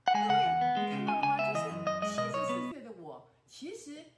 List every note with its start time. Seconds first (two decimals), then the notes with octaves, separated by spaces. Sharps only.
0.08 F#5
0.14 G#3 G#5
0.29 C#3 F#5
0.45 E2
0.61 B3
0.77 G#3
0.92 C#3
1.08 C#2 G#5
1.23 C#2 G#5
1.39 B3 E5
1.54 E3 D#5
1.71 F#2
1.87 F#2 D#5
2.02 G#3 D#5
2.18 B2 D#5
2.33 B1 C#5
2.49 B3